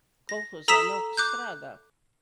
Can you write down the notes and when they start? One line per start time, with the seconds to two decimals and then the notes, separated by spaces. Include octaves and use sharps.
0.29 A#6
0.68 A4 A#5 D#6 E6 B6 E7
1.17 D6 F#6 G6